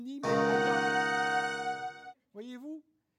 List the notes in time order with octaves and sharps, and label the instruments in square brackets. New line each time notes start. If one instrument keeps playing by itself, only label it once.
[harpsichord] C#2 D#3 [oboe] D#4 [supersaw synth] F#5